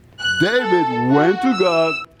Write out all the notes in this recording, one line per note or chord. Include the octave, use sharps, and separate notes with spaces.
F#6
A4
F#4
E6